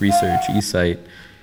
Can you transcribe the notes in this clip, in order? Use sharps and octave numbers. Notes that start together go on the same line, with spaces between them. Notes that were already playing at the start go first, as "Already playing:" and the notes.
F5
F#5